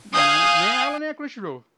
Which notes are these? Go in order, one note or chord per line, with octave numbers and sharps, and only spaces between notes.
F5 G#5 D#6 F#6 G6